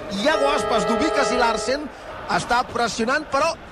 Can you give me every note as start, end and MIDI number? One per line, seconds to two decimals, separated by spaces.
0.31 1.88 68
0.31 1.88 69
0.31 1.88 75
0.31 1.88 76